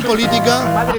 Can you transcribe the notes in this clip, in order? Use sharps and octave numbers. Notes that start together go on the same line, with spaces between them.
A1 F5
E5
E3 F5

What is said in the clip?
política, Madre